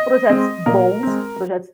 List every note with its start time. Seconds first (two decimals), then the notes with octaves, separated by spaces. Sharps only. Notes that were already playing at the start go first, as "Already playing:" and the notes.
Already playing: D#5
0.30 G#3 C4
0.66 A#2 A#4
1.03 G#3 C4